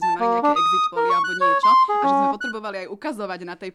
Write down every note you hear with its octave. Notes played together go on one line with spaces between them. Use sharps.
A5
A#3
D4
D#6
A#4
C#6
F#6
C#5
C6
G#4
C#4
F#6